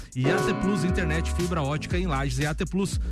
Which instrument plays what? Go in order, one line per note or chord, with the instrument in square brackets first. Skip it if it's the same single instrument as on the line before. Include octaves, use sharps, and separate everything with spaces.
[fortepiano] B2 G#3 C#4 F#4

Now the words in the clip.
E AT Plus internet fibra ótica em Lages e AT Plus.